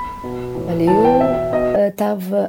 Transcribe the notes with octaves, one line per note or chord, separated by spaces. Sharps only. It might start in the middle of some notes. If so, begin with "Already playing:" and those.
Already playing: B5
B2
A2 E3
A2 E3 A5
G5
B2 E5
B2 D#5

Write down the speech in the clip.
Olha, eu estava.